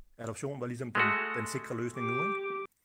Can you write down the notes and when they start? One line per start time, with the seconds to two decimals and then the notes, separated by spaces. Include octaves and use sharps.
0.95 G#3 A3 F#4
1.97 G4 D6